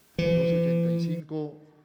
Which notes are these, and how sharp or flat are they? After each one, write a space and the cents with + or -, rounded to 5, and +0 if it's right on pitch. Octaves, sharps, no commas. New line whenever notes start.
E3 +45